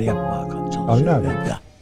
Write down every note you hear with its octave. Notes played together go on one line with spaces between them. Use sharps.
D2 C#3 F3 G#4
C#3 F3 A4